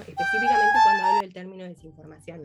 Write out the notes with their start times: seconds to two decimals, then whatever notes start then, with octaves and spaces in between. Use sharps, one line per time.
0.17 G5
0.46 G#5
0.74 A5
1.02 A#5